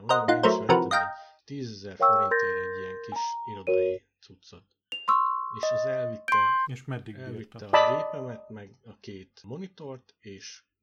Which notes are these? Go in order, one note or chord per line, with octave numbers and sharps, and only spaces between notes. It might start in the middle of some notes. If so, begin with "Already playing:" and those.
A#4 C5 D#5 F#5
D#4 F4 F#5
F#3 A3 E4 A#4 C5
C3 E3 F3 F#4 A#4 B4
D#5 F5 G5 A#5
A#4 C#5 F5 G5 C#6 E6
A#4 C6 G6 A6 A#6
G#5 A#5
F#4 A#4 C#5 D#7
F7
C6 C#6 E6
D#5
C6 G6 D7
D5 D#5 A5 B5